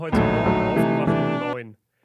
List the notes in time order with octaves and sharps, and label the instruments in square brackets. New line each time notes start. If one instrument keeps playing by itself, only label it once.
[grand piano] A#1 A2 F#3 A3 [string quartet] D#4
[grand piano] A#1 A2 F#3 A3
C3 E3 A3
[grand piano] C3 E3 A3 [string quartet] D4